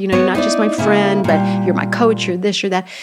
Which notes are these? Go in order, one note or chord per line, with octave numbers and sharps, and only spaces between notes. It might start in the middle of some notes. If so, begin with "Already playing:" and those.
B3 F#4 B4 C#5
D#4 E4 D5
C#3 A#3 E4
A#2 G3